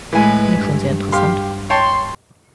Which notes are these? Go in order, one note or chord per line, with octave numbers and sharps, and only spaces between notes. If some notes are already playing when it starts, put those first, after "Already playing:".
A2 E3 G#3 B4 G#5
G2
G4 F5 C6
C#5 G5 A5 C6